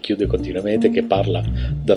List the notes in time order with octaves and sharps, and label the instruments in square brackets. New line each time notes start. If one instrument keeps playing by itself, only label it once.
[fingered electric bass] A#1
D4
A#3
A1
B1
D3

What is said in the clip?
chiude continuamente, che parla da